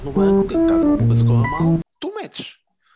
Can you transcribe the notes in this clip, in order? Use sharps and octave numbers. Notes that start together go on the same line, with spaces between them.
G3
E4
D4
A#2
B5
E3